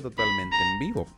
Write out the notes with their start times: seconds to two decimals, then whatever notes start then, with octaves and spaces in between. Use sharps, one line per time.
0.18 B5
0.52 A#5